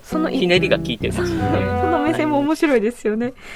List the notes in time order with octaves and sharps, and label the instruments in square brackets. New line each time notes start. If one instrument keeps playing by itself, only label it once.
[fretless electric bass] F#3 B3
C#2 E3 G3
B1 F#2
[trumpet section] B3 F#5
[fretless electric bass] B2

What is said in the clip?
そのいひねりが効いてますよね。その目線も面白いですよね。